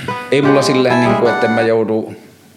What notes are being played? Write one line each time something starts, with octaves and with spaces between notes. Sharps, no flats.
B3 B4
G#3 F4 G4 F#5
E4 E5 G#5 A5 E6
G3 G#3 G#4 E5
D4 F#5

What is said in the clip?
ei mulla silleen, niin kuin, että en mä joudu,